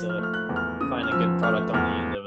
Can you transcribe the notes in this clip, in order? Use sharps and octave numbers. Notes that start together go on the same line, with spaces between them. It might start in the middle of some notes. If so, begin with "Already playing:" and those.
Already playing: F3 F#6
F6
A3
F6
F#6
E2
F6
C#3 D#6
F6
F3 E6
A3 F6
E2 F6